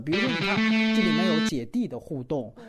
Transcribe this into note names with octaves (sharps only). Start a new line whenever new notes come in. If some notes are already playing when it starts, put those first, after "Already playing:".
G3
E3
G3
A3
A3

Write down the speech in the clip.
比如说，你看这里面有姐弟的互动，